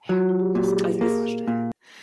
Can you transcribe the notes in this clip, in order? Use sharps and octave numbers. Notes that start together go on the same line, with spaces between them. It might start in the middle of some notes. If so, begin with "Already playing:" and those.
F#3 F4
F#4
F4
G4
A#2 F#4
G4
G#4
A#3 G#4
A#2